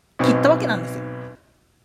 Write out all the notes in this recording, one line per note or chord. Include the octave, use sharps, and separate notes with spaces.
B1 G#2 B2 C4 D#5 C#6